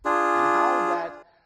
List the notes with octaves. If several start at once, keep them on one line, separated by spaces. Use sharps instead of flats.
D4 F4 G#4